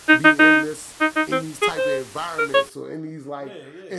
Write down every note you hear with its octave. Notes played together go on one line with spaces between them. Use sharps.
D#4
D#4
D#4
D#4
D#4
C4
G#4
C5
A#4
C#5